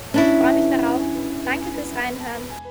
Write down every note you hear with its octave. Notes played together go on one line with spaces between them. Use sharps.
C#4 D4 E4